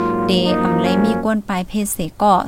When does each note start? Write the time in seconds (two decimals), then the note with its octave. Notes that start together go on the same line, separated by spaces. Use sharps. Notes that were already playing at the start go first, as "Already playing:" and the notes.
Already playing: G#2 F#3 A#3 F4
0.46 F#2 F3 A#3 D#4
0.85 C#4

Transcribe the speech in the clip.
เตอำไลมีก้นปลายเพศเสก็